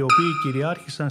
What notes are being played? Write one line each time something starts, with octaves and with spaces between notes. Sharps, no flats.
D#6 D7